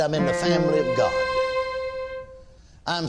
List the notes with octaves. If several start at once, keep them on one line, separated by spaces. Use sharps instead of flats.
F3
C5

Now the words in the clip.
I'm in the family of God. I'm